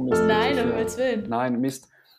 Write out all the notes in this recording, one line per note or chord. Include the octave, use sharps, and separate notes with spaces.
F2 A4 F6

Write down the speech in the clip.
Mist Nein, um Himmels Willen. Nein, Mist.